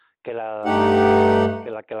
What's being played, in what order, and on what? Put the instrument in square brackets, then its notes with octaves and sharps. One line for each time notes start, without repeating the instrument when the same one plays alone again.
[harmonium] G2 A3 D#4 G4 F#5